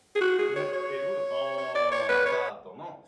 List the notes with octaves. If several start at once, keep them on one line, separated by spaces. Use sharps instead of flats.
G#4
F#4
G#4
C#5
C#5
C#5
D5
C#5
B4
C#5